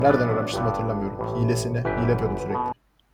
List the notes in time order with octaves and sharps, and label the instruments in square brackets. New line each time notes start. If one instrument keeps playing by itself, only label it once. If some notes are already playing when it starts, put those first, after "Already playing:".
Already playing: [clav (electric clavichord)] B1 A2 E3
B3 D4
D4 F#4
G1 G2 D3 G4 B4
A1 A2 E3
G1 F#2 E3 G4 B4
B4
B2 F#4 A4